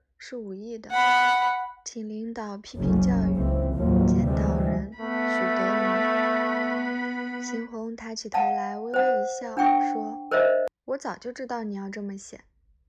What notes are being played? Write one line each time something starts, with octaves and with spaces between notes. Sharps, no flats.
F#5 B5
F#1 C2 F#2 C#3 C#4
C#2 E3 C4
D#2 A2 F3 F#3 A#3
D2 C3 E3 G3 G#3
A3 B3 B5
F5 F#5 A5 A#5
C5 F#5
D4 F#5 G5 C#6
A#4 C5 C#5 D#5 E5